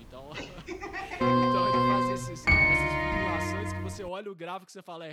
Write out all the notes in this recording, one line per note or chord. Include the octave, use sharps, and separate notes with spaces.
B2 C5
B2
C#2 D3 D#4 F4 C#7
F#2